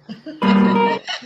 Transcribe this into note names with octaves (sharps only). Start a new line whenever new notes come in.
B2 G3 A#3 B4
A#4